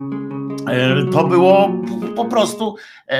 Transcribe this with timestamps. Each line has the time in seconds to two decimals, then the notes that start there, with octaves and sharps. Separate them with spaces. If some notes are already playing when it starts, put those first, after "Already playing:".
Already playing: C#3
0.12 G#3
0.31 C#3
0.50 G#3
0.69 G#3
0.88 F#3
1.07 F#3
1.26 C#3
1.46 F#3
1.64 A#2
1.83 A#2
2.02 G#3
2.21 A#2
2.41 G#3